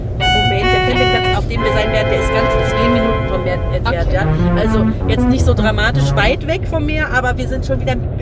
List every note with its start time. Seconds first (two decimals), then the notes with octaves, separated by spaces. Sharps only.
0.20 F#5
0.62 F#4
0.93 F#4
1.56 C4 A4 B4 E5 G#5 C6
3.99 F#1
4.20 D#3
4.39 F3
4.64 A3
5.00 F#2
5.17 B3
5.37 E2
5.57 G#3
5.70 G#1
5.93 C#3
6.22 B1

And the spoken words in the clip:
ja Moment, der Campingplatz, auf dem wir sein werden, der ist ganze zehn Minuten vom Meer entfernt. Okay. Ja? Also jetzt nicht so dramatisch weit weg vom Meer, aber wir sind schon wieder,